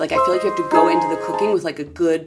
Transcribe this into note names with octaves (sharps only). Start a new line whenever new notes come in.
C5 E5
D#5
D#4 G#4
A5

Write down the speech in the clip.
Like I feel like you have to go into the cooking with like a good